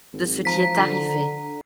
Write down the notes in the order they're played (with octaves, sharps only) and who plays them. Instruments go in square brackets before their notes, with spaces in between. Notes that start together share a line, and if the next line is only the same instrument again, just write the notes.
[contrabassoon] G#1
[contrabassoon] F3 [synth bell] A#5 B6
[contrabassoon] D3 [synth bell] A#5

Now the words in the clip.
de ce qui est arrivé,